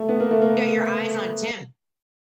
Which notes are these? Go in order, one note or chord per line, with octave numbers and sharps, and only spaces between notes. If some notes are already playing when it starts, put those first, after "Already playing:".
Already playing: A3
B3
A#3
A3
A#3